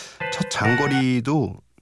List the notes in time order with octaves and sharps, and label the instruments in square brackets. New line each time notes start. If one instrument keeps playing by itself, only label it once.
[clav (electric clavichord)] B4 C5 A5
[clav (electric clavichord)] A#4 A5 [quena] F#5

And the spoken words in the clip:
첫 장거리도